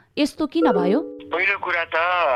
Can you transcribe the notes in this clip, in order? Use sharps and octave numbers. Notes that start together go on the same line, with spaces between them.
D4 G#4 A4 B4 C5